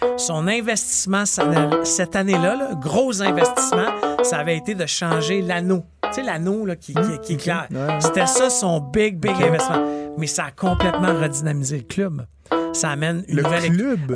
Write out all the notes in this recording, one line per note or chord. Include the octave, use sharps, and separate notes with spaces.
B3
D3 D4
D3 D4
E3 E4
C4
D3 D4
B3 B4
C4 C5
A3 A4
G#3 G#4
D3 D4
B3
A3
G#3 G#4
A3 A4
G#3 G#4
E3 E4
C4
B3
C4
B3
C4
D3 D4
F4
E4
D4
E3 E4
E3 E4
E3 E4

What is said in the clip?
Son investissement ça- cette année-là, là, gros investissement, ça avait été de changer l'anneau. Tu sais, l'anneau là, qui, qui- qui est ok. clair. Ouais, ouais. C'était ça son big, big investissement. Mais ça a complètement redynamisé le club. Ça amène une Le nouvelle club?